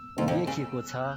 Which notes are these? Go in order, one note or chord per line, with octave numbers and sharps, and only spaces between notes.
F2 C3 D#3 A#3
F2
C#3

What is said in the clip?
लेखिएको छ